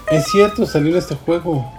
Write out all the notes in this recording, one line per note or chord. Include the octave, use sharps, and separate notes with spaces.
D#5
E5
D#6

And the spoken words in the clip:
Es cierto, salió en este juego.